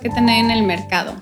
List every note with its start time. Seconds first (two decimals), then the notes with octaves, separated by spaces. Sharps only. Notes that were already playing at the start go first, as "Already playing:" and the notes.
Already playing: G2 D3 A3 C4
0.09 A5
0.25 A#5
0.41 A5